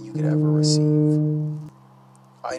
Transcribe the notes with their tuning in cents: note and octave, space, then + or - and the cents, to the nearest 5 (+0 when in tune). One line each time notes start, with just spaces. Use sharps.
D#3 -45